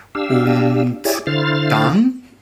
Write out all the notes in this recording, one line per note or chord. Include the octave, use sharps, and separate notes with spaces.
D4 G4 F5 E6
E4 G4 G#4 C#5 D5
D3 E4 C5 F5 F6 A6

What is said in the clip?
Und dann,